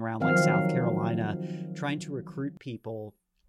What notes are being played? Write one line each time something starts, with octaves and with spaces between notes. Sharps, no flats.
D#3 F3 F#3 C4 F5